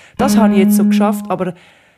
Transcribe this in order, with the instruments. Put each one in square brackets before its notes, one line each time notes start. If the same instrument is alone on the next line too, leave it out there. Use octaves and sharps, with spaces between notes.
[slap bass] G#3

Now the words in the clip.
Das habe ich jetzt so geschafft, aber